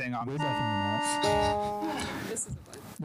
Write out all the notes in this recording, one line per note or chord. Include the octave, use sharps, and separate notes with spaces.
D4 A#5
G#3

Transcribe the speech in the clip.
anything, We're definitely not. This is a fun.